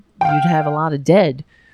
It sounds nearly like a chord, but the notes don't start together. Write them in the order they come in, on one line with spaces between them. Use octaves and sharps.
G5 F5 F6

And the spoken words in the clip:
You'd have a lot of dead.